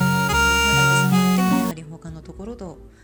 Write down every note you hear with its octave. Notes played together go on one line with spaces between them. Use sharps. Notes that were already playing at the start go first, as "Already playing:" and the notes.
Already playing: C#3 F#3 A#4
G#4
C#2 A#4
C#3 F#3
F#3 G#4
F#4
A#3 C#4